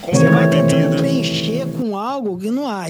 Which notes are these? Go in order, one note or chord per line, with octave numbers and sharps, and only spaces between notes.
C3 D#3 E3 A3 C4 C#5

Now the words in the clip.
você vai tentando preencher com algo que não há.